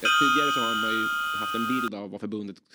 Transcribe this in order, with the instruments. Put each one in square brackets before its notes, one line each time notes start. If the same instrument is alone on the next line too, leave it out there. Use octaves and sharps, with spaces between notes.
[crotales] D#6 F6 G6 D#7 F#7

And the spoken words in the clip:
Tidigare så har man ju haft en bild av vad förbundet